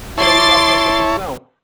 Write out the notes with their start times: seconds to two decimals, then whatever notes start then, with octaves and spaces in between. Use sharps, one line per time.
0.18 E4 C#5 A5 C6 D6 A6